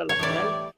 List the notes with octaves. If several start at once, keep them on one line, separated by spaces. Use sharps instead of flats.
C#5
A2 E3 G3 D5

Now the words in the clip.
a la final